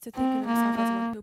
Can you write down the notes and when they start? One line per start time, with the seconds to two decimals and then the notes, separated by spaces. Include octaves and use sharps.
0.16 C4
0.46 A#3
0.77 A#3